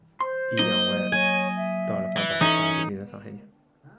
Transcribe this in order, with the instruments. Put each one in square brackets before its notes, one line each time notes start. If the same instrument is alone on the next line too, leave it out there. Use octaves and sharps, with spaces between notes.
[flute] C5 [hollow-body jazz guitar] C6
[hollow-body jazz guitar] F#3 A#3 D#4 [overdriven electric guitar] D#5
[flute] C#5 [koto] G#5
[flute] E5
[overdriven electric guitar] E3
[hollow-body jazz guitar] E3 A4 [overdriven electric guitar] C#4 [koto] D#4